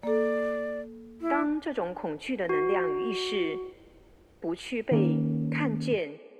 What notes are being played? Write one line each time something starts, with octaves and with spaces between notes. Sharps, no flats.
A#3 A4 D5
E4
F#4
D#3 A#3 C#4